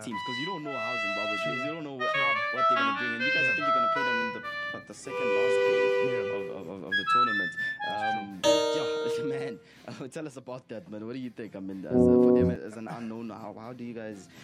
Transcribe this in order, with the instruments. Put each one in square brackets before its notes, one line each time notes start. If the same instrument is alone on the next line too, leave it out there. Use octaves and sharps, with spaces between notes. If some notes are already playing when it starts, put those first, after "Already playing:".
[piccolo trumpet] B5
E5
[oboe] D#5
C#5
D5
E5
C#4
D4
C5
E5
B4
D5
[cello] G4 B4
[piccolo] G#6
E6
A6
A6
G#5
G5
[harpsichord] D#4 [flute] A#4 [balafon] D5
[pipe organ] F#2 F3 [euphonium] B2